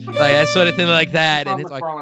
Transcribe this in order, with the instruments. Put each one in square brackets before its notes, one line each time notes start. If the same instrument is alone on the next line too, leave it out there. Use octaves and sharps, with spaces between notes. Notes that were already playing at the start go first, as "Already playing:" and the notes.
Already playing: [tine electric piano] A#2 A3 C4
[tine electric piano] A#2 [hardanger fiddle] D5
[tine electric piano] A3 C4
F3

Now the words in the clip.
like that sort of thing like that, and it's like